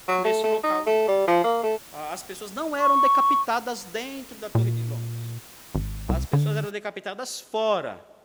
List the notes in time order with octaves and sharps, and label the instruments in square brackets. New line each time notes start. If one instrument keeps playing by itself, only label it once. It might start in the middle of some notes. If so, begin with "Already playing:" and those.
[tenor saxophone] F#3
A3
A3
D#4
A3
G3
F3
A#3
A3
[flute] C#6
[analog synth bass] A#2
G#1
C2
D3